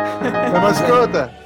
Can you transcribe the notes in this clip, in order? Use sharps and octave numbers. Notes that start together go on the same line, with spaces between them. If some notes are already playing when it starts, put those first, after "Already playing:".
Already playing: G#2 D#5 G#5
A#1
D#5 G#5
D#3
F5 A#5
A#1 D#5 G#5